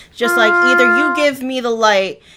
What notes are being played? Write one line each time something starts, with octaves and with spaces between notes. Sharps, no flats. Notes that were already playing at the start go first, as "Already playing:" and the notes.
F4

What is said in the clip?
just like, either you give me the light